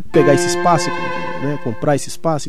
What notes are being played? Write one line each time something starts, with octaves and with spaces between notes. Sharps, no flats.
F3 C5 A5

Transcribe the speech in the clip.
pegar esse espaço, né, comprar esse espaço?